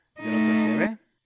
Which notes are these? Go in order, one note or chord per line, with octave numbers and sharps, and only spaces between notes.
A3 D#4